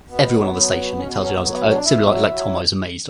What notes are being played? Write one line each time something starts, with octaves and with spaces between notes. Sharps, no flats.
B2 B3
F#3
F#3
B2
B2 C#4
B3
F#3 C#4
A#3
F#3 B3
B3
B2 C#4
D4
B2 E4
F#3
F#3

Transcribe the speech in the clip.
everyone on the station. It tells you. I was uh, similar like, like Tom. I was amazed.